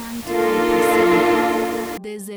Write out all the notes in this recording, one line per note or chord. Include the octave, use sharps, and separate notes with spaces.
A#3 D4 D#4 F4 A4 A#4